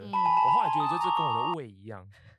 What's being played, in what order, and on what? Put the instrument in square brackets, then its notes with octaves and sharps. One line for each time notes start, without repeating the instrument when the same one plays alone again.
[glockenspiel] A5 [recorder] B5
[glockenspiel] G#5
A5
A#5
[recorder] G#5 [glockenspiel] C6
[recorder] A5 [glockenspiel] D#6
[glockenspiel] D6
[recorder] A#5 [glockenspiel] C#6
[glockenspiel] C#6